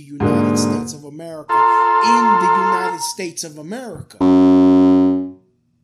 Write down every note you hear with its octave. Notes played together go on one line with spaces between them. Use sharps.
G#2 B2 D3 A#3
F4 A4 A#5 C6
F#2